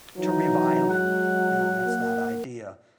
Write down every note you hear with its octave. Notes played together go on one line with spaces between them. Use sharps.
E3 F#3 D#4
G#3 F#5
A#3